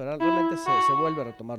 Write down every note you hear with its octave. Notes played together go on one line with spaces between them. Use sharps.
E4
F#4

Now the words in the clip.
Real- Realmente se, se vuelve a retomar